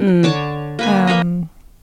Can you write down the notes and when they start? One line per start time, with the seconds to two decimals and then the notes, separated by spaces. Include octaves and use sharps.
0.23 D3 C#5 A5 D6
0.79 A#3 B4 G#5
1.07 A#3 B4 C#5 D#5